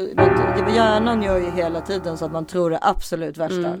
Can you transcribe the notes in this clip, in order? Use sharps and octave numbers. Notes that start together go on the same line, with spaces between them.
D#1 B1 G4